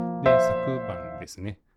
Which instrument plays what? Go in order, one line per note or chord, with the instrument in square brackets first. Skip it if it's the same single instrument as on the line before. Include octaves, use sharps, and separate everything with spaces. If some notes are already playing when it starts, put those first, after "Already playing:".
Already playing: [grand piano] F3 A#3
C5 E5